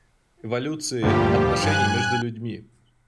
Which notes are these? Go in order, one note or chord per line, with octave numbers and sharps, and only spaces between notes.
D2 G2 A#2 F3 G3 G4
G2 G#5 F#6